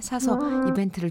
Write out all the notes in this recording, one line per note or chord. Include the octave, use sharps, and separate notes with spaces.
C4
B3
D4
C4